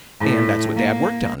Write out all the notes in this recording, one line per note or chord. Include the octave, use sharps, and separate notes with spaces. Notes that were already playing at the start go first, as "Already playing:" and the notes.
A2
A#3